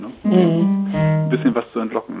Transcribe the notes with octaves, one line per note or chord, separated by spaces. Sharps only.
G#3
G3
D#3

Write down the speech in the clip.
Ne? Mhm. ein bisschen was zu entlocken.